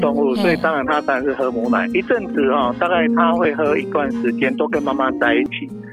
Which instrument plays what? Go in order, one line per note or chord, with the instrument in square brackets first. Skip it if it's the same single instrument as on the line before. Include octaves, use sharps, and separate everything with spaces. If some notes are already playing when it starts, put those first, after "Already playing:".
Already playing: [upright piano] A#3
C4
C4
A#3
C4
A#3
C4
C4
A#3
G3
A#3
C4
D4
F4
D4